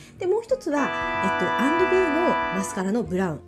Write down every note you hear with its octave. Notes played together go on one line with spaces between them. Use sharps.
B3 E4 A5 B5 D6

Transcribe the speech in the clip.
で、もう一つは、えっと、&B のマスカラのブラウン。